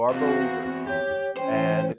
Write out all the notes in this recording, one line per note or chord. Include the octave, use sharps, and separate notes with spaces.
E2 C4 F#4 F5
G4 C#5
E3 C#4 C5 G5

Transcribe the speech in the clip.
are believers and